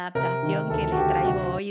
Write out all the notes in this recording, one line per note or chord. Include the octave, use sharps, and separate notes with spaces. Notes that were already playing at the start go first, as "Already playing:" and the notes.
C3 A#4
D#3
D2 A4
F#4
D2 G4
C3 F#4